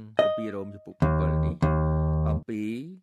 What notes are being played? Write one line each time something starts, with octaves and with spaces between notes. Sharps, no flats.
D#5
D#2
D#2